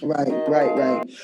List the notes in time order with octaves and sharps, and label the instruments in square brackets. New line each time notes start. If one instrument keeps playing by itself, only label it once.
[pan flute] F5
[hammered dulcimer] D#3 [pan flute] D#5
[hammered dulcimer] F3
[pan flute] D#5
[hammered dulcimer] G#3 [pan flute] F5
[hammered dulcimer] G#3 C4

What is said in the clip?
Right right right.